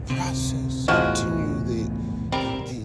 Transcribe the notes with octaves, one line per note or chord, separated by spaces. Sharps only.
C3
E2 A2 E3 F3 G#3 F#4
G3 C4 A#4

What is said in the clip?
process, continue the the, the,